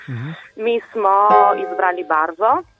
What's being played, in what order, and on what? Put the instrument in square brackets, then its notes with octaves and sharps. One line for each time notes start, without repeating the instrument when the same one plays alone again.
[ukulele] G#4 C5 F#5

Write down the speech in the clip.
Mm -hmm. Mi smo izbrali barvo.